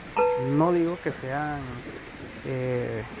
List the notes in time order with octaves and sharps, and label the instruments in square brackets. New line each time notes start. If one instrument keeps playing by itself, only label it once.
[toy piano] B4 A5 A#5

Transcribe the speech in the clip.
No digo que sean eh,